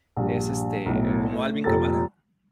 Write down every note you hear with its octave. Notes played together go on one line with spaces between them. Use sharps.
A#1 G2 G3
B1 A2
A3
F1 A#2 F3 G4 A4 A6